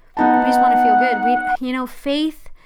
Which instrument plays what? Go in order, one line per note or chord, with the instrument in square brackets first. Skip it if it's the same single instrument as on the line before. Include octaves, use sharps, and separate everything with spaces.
[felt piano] B3 D#4 A5 [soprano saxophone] F#5